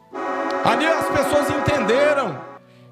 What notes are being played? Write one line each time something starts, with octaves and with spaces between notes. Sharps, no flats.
C4 C#4 E4 F#4 G#4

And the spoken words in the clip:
Ali as pessoas entenderam,